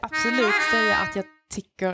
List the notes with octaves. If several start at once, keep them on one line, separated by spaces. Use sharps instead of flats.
D#4
D#4
F4
G#4
D#4